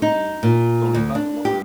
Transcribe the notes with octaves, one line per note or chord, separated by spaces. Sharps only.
D#4
A#2
D2
D4
G4